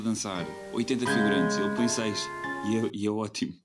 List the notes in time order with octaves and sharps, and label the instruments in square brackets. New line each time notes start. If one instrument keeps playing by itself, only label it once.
[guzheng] G3 A#4
[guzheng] C#3 B3 D#5 [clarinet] G#3 [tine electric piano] B5 G6 G#6
[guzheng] A3 [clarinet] F4
[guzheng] C#4 [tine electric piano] A6